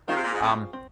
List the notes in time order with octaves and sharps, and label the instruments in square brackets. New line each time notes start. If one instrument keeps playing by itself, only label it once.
[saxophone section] D#3 [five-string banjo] C4 F4 G#4
[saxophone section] C3
A#2
G#2
F2
[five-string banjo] C4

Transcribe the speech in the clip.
um,